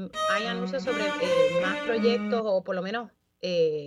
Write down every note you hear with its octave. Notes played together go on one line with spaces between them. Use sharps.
D#5
F#3
D4
C5
D4
G#3